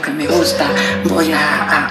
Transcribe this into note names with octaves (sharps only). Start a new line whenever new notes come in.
F#2 B4
D5
C#5
G3
C5
G3 B4
F#2